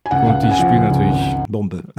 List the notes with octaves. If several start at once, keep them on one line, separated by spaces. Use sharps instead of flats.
G#5
C#2 F#5
C#2 F5
C#3 F#5
G#5
F3 F#5
C#2
C#2
G#1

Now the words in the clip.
und die spielen natürlich Bombe.